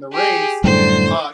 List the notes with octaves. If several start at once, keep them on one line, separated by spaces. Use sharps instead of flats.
G4 G#4
F#2 A2 D3 G3 C5